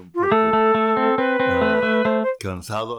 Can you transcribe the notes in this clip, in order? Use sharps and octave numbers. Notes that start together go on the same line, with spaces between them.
F4
G4
A3 A4
A3
A3
C4
C4 B4
C4
A3
A3
A3 C5
C5